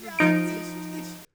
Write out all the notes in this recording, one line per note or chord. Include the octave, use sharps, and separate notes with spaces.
F3 D#4 D7